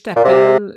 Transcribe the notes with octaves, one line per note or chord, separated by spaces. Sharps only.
A#2
C3